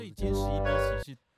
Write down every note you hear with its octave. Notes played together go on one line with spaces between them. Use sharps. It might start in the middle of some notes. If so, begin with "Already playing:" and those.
G1 G2 G3 D4
A#4 B4 C#5